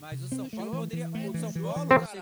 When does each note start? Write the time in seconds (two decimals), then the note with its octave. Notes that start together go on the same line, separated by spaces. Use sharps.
0.11 C3
0.32 C4
0.53 A3
0.73 E3
0.93 E3
1.15 A3
1.34 E3
1.55 E3
1.76 E3
1.91 C4